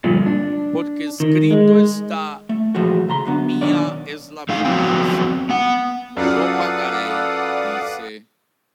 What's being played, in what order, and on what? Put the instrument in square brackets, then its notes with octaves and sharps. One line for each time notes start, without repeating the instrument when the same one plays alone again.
[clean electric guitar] G2 A#2 D3 F3 D4
D4
D#3
G#3
[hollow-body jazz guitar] A3
A#2 E3 F3 G#3 A3 F#4
C#3 A#5 C6
F#2 D3 B3
B1 D#3 D4 A#4 C#5 D5
[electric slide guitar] A3 D#4 F5
F2 E3 F#3 B3 C4 G5
B3 F#5
[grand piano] F#2 F4 [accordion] A4 B4 F5 [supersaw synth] D5 F#5 D#6